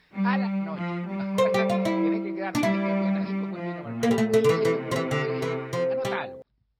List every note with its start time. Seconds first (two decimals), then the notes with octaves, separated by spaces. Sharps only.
0.14 G3
0.76 F3
1.08 G3
1.38 C5
1.54 G4
1.70 F4
1.85 E4
2.55 D4
2.63 G3 E4
3.25 G3
3.57 F3
3.87 A#2
4.03 A#3
4.11 G3
4.18 A3
4.34 A3
4.44 D3
4.49 C3 E3
4.65 E3
4.91 F3
4.96 E3
5.11 D3
5.42 E3
5.73 F3
6.05 G3